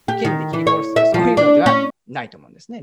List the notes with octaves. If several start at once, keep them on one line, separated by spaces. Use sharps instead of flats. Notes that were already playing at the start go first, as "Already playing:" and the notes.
G4
D#3
E3
C#5
E5
F3
D4
C#4